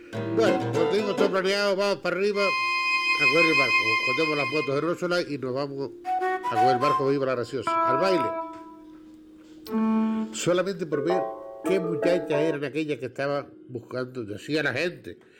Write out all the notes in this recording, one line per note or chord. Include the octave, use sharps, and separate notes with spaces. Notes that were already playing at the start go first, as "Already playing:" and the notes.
A2 D#3 G3
F#3 B3 C#4 C5
A#2 G3 C4
E2 G3 B3 A4 C#5 F5
B3 B4 E5
C#4 D4 F4 G#4 A4 C5
C6 D#7
F#5
F#4
B5
F#5
C6
E4
A3
G4 A4 C5
C#5 E5 G5 A5 C6 C#6
D#4 E4 A#4 E5 D6
A4
D4 D#4 A#4 C5 E5
G4 D5 E5 A5 A#5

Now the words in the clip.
Bueno, pues tenemos todo planeado, vamos para arriba a coger el barco. Escondemos las motos de Rosola y nos vamos a coger el barco viva la graciosa. Al baile. Solamente por ver qué muchachas eran aquellas que estaban buscando, decía la gente,